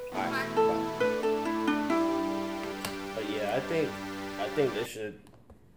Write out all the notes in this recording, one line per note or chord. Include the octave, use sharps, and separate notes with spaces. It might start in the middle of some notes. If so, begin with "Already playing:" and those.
Already playing: B4
E2 B2 A3 E4
A4
A2 A3 D4 B4
A4
E4
D4
G2 G3 D4 E4 G4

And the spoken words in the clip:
All right. Bye. Bye. But yeah, I think I think they should